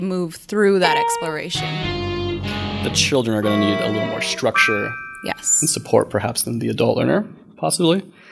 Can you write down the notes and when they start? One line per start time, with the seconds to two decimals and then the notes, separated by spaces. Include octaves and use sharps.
0.84 A#4
1.55 D#3 F#3 F#5
1.83 F#1 G2 F4
2.44 E2 G#3
3.43 F#3 E4 G4 A#4 C#6
4.54 D6 E6 G6 D7 D#7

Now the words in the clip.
move through that exploration. The children are going to need a little more structure Yes. and support, perhaps, than the adult learner, possibly.